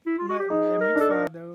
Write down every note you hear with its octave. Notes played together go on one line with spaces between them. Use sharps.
E4
F4
F#4
G4
D#4 G#4
A#4
D4 A4
A#4